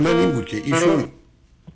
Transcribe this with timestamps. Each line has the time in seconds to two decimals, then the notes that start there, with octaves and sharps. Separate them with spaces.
0.07 A#3
0.72 E3
0.81 F3
0.89 G3